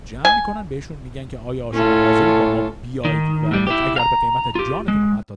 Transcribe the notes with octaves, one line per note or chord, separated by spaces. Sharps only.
G#5
A2 C#4 F4 A4
D#3
A2 G3
E4 G4
F5 A#5
F4 G4
G#3